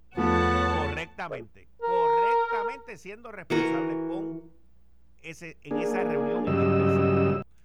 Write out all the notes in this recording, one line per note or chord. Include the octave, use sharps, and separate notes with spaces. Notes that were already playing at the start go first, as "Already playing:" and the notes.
E2 F3 A3 B3 C#5 F#5 A5
A#4
E3 F#4 A#4
A#3 D4 G#4
G2 C#3 F#3 G3 D#5 E6